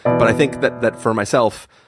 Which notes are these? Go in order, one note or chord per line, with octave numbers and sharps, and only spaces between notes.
E2 B2 D5